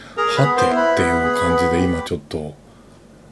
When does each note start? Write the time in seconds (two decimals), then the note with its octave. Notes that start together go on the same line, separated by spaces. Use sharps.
0.17 G#4 A#4 A#5
0.37 B4 B5
0.44 B3
0.57 C5 C6
0.69 E4
0.76 B4 B5
0.96 B3
1.22 G#4
1.48 B3
1.75 G4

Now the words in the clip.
はてっていう感じで今ちょっと